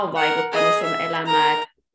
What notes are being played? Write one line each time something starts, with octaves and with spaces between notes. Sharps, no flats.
A#4 F#5
G#4 D#5
E5
A#4 A#5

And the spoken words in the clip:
on vaikuttanut sun elämään?